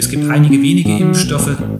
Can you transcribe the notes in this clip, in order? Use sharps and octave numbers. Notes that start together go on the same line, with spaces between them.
B1
D3
C#4
G#2
F#3
B1
D1
G#1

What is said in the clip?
Es gibt einige wenige Impfstoffe,